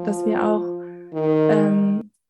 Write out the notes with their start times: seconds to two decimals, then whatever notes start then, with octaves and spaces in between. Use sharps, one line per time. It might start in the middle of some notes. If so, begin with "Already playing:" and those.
Already playing: F3
1.13 D#3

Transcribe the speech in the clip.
dass wir auch ähm,